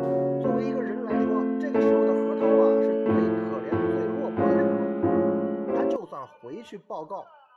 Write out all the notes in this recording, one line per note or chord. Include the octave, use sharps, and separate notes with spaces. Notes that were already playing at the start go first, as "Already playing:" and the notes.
Already playing: C#3 F3 A#3 C#4 F#4
A3 C4 F4
A3 C4 F4
A3 C#4 E4 A4
A3 C#4 E4 A4
A2 F3 A3
A2 F3 A3
A2 F3 G#3 C#4 F4
A2 F3 G#3 C#4 F4
A#3 C#4 E4 G4 C5